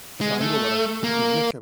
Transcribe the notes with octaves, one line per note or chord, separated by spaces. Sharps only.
G#3
A3
A#3